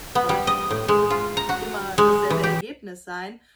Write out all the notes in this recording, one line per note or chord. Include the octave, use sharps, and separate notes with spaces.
B3
G3
D#5
A2
G#3
F4
A#5
F#4
G#3
E3
G4